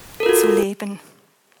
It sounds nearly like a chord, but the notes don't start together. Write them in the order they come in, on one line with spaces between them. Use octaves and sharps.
A4 A#4 F4 F#4